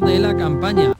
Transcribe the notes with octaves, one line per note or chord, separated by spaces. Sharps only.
F2 C3 F3 G4
G4